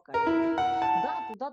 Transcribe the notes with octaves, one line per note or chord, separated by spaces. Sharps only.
A#4
E4
F#5
A5